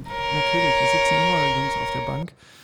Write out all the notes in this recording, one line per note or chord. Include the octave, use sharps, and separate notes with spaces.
A#4 C#5